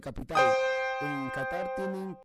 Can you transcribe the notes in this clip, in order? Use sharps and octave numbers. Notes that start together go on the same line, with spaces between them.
C5 G5 D#6